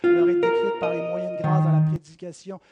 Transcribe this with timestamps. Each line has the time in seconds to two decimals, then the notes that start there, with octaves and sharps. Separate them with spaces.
0.04 F4
0.43 A#4
0.83 D#5
1.44 D#3